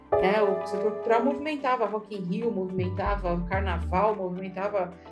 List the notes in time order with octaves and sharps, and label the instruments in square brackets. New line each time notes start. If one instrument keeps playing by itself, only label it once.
[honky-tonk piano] G#4 D5 E5
[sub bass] G2
F#1
D#2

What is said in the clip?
Né? O setor cultural movimentava Rock in Rio, movimentava Carnaval, movimentava